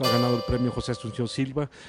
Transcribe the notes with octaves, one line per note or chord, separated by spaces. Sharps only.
B4 C5 D5 G5